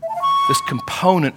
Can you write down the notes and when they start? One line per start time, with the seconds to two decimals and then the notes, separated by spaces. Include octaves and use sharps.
0.02 E5
0.09 A5
0.15 F5
0.22 C#6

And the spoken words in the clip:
this component